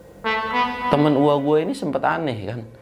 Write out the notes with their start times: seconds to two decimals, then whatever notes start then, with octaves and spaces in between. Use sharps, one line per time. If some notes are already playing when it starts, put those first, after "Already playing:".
0.25 A3
0.53 B3
0.82 B3